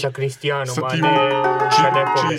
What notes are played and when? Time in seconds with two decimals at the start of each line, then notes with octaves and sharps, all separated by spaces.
1.02 D4
1.16 G#4
1.31 A#5
1.44 F#4
1.60 G#4
1.71 G#4
1.94 C6
2.06 A#5